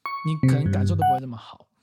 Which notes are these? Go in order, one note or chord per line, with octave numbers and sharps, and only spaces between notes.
C#6
C3
G2
F#5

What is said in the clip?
你可能感受都不会那么好。